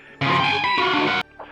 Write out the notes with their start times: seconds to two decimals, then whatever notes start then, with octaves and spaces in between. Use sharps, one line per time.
0.22 C#3 F3
0.40 G5 G#5
0.64 B5
0.78 F4 F#4
0.94 D4 F#4
1.07 A#4 F#5